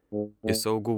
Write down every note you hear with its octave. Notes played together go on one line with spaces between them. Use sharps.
G#2
A2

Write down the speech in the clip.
į saugų